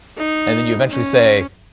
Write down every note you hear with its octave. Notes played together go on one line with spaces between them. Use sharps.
D#4
C#4